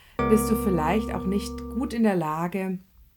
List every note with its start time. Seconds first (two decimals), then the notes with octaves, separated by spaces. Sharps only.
0.19 C#2 B3 A#4 D6